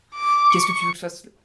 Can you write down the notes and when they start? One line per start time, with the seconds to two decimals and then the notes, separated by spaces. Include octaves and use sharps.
0.14 D6
0.50 C#6